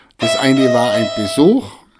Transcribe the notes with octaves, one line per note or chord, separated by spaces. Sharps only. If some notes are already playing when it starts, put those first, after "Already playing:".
E5
D#5
E5